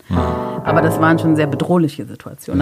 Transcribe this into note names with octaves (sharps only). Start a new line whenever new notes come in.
B2 D3 G3 A3
A1 G#2 E4 A4 G5